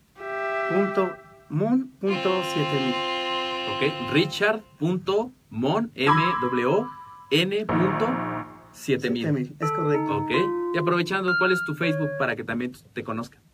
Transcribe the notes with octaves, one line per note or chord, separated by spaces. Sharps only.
G4 E5
C4 F4
B5 C6 D6 E6 G#6 A#6
A#1 D#3
A4
D#4
F4
F6
C#5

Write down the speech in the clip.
mon.7000. Ok, richard.mon, m w n Es correcto. Ok, y aprovechando, ¿cuál es tu Facebook para que también te conozcan?